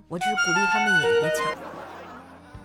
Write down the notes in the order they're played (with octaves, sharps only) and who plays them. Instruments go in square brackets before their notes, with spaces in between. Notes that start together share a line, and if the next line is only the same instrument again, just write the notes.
[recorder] F#5
F6
A5
F#5
F#6
A#4
D#5
C6